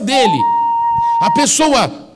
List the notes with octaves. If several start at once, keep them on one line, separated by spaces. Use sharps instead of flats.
G5
A5
A#5